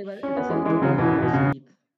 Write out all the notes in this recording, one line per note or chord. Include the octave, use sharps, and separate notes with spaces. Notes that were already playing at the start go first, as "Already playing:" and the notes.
C#4
B3
E3 G#3
E3 G#3
C#3 F#3
B2 E3
B2
C#3